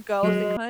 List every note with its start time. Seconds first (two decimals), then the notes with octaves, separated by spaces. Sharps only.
0.23 F#3 G#3